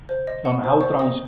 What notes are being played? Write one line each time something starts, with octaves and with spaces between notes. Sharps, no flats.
C5
D#5
F#5
C5
C5 C#6
D#5 D#6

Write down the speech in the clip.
Dan houdt trouwens